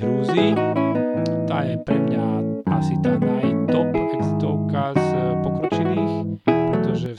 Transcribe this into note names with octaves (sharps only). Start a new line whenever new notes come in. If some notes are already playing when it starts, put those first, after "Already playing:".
Already playing: G#3 B3
F#4
A2 E3 E4 G#4
G#4
D#4 F#4
C#4 E4
B3 D#4
A2 E3
A2 E3 A3 C#4
F#2 D#3
B3
A3
G#3 B3
G#2 E3 A3 C#4
B3 D#4
E4 G#4
G#2 D#3
F#2 D#3 D#4 F#4
F#4
G#2 E3 E4 G#4
F#4
E4 G#4
E2 B2 E4 G#4
F#3 A3